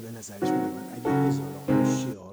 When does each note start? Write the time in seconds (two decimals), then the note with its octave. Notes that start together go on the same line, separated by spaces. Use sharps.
0.42 D#3 F#3 C4 F#4
1.05 C#3 F#3 C#4 F#4 A4
1.68 C3 D#3 G#3 C4